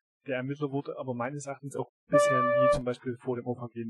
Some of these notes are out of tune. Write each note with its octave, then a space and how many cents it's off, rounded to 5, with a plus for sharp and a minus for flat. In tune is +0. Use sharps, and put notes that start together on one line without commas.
D5 -10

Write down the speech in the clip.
Der Ermittler wurde aber meines Erachtens auch bisher nie zum Beispiel vor dem OVG in